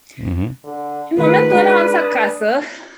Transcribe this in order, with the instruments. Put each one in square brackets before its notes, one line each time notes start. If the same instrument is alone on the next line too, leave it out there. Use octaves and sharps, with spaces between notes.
[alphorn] D3
[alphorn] G#2 [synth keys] D#3 F3 A3 [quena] B4
[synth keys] G#3 D#4 G#4 [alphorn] D4
[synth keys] A5 D#6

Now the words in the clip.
Uh-huh. Și în momentul ăla am să acasă.